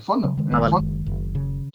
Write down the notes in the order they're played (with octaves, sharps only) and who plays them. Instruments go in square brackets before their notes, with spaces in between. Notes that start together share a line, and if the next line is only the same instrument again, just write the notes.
[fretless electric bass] C#3 F#3
D#3 G#3
F#1 D#3 G#3
D#3 G#3
F#1
F#1
C#3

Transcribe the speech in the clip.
fondo, en Ah, el vale. fondo. O